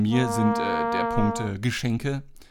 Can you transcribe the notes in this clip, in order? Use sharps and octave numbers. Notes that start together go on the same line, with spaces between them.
A#3